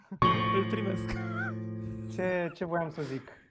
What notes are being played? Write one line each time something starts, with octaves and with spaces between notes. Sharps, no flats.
A2 F3 C#6